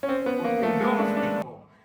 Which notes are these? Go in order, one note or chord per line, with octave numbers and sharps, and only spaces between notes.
C#4
C4
B3
A#3
A3
G#3
D4
D4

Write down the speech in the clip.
Porque yo os digo